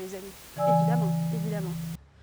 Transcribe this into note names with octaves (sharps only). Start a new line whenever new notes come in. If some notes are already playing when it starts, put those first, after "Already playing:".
C#3 E3 D5 G#5 E6